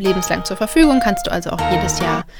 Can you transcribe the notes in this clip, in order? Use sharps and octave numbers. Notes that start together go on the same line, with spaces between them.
A#4 D#5 G#5
F5
D#2 F4 A4 A#4 A#5
F#3 A#3 D6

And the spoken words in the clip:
lebenslang zur Verfügung, kannst du also auch jedes Jahr